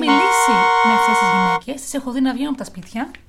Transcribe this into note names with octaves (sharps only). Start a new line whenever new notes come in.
A#4 F#5 C6 C#6